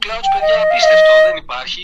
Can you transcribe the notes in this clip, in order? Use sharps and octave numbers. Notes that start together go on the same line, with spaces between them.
G5
D#5
D#5
F5
D#5